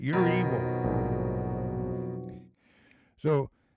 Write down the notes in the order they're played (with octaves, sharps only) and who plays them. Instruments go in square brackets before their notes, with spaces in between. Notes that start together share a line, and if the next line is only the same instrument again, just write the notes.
[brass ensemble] B1 F2 F#4 [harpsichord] B2 D#3
[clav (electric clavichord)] A#1 G#2